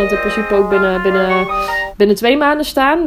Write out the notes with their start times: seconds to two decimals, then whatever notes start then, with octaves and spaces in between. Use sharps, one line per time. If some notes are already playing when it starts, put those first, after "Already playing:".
Already playing: A#2 D#5
0.12 C4
0.31 G#3
0.52 G#3
0.71 F4
0.91 F4
1.09 G3 F5
1.29 G3 C#6
1.48 G3 D#6
1.68 G3 A#5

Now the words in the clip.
het in principe ook binnen, binnen, binnen twee maanden staan.